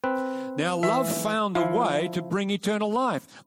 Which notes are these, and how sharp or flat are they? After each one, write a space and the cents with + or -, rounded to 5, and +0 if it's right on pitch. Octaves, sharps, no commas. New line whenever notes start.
C4 +0 B4 +0
E3 +0 E5 +10
F3 +0 E4 +0 F5 +25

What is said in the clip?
Now love found a way to bring eternal life.